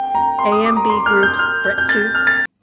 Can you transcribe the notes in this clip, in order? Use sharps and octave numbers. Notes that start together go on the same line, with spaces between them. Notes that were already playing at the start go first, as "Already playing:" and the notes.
Already playing: G5
A#5
C6
D#6
D6
A#5
C6
F6
G6
F6
G6
G6
A6
F6
A6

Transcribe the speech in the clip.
AMB Group's Brett Jewkes,